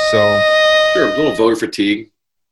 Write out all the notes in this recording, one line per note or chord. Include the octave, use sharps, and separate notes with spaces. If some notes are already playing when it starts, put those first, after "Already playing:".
Already playing: D#5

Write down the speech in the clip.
So, sure, a little voter fatigue.